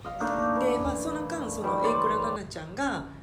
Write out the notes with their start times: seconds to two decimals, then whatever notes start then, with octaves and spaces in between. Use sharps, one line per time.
0.04 D#5 F5
0.20 A3 A#3 D4 D#4
0.56 E3
1.64 D#3 E3 G3
1.82 C#5 D5 C6